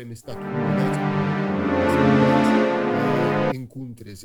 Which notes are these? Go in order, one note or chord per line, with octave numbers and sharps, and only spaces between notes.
D#2 D3 G3
F2 C#3 F3 A3 D4
D3 F3 G#3 B3